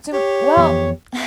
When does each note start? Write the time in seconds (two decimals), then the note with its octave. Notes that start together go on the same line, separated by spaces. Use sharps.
0.13 G4 C#5
0.57 F2 E3 B3